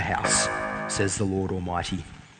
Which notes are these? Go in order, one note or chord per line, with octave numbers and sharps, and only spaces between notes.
G#1